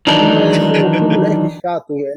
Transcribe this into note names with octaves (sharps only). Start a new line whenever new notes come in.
D#3 E3 F#3 D4 D#4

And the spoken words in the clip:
Que, que moleque chato, velho.